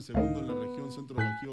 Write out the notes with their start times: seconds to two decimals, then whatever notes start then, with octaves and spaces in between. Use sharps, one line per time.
0.14 C#2 A2 D#3 D#4 D#5 F5
0.49 B3
1.18 A2 G#5 F#6 B6